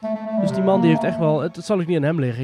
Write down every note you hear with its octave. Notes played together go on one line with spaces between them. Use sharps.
A3
A3
A3
G3
C3
A#3
A3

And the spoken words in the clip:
Dus die man die heeft echt wel, het, het, zal ook niet aan hem liggen.